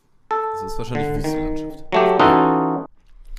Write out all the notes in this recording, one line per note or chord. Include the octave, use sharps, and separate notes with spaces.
A4
D3
D#3
F#3 A3 G4
E3 C#4 D#4 F4 F#4 A4